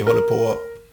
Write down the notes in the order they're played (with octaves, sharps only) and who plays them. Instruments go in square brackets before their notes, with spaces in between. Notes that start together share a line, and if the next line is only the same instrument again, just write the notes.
[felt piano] A#4